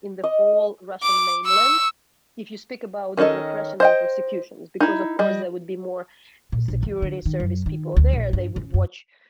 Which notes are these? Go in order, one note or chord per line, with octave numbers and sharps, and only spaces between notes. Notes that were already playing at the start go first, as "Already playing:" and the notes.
D#5
D6
C#6 E6
D#3 C#4 D4 A4 D#5
C5 D#5 G5
D#4 E4
G3 D#5
A#2
A#1
E2
D3
D#3
F#2
D#3
D2
A#1
G2
C#3
F#2